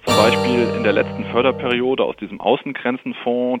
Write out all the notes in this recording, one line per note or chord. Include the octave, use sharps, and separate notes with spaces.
G2 D#3 D4 D6